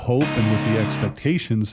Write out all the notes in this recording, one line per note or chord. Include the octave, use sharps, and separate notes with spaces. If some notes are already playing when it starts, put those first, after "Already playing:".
C#2 D#4